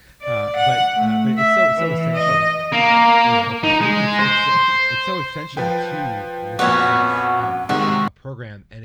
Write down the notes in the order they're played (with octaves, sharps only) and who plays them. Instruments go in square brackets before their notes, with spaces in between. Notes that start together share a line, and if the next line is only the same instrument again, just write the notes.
[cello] D5
F#5
A3
E5
E3
D#5
[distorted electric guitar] A#3
D#4
G#3
C5
[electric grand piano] F3 B4 G5
[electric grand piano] F2 A#2 G#6 [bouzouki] B3 C#4 F#4
[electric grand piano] C3 D#3 G#3 [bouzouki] F#4